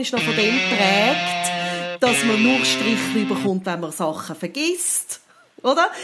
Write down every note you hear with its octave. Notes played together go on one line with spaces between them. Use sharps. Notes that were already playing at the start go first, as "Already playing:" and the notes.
F3
D#3
F3
F#3
F3
C#3
C3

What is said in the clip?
ist noch von dem prägt, dass man nur Strichli bekommt, wenn man Sachen vergisst. Oder?